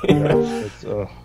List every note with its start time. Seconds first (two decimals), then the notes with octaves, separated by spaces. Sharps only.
0.09 D3
0.32 A#3 G4 A#4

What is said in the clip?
yeah, it's, uh,